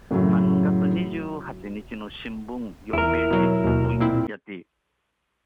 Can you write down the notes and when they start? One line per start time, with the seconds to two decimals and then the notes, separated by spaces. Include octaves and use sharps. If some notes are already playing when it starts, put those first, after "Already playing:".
0.11 F#2 A2 C#3 F#3
2.93 E2 E4 A#4
3.31 B2 F#3
3.64 D#2 B2
4.00 A#2 C4 E4